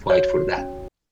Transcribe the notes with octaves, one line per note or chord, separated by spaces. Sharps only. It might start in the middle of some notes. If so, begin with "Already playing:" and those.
F#4 C#5
F#4
C#4